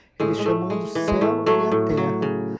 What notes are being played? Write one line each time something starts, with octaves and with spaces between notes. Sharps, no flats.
A2 G#3
G#3
A2 A3
G#3
E3
G#3
A2 A3
F#3 A3
A2
F#3
C#3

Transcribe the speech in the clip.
ele chamando o céu e a terra